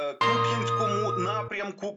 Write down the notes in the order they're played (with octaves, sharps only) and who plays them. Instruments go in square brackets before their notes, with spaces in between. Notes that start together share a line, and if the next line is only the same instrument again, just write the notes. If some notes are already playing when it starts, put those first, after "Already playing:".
[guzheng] A#2 A#5 [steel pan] C6 [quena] D#6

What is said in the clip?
е, Куп'янському напрямку.